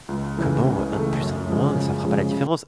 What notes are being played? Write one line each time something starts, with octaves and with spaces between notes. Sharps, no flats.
C#2
C#3 E3 A3
C#2
C#3 E3 A3
F#2
C#3 F3 G#3
F#2
C#3 F3 G#3
C#3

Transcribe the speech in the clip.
que bon, un de plus, un de moins, ça fera pas la différence.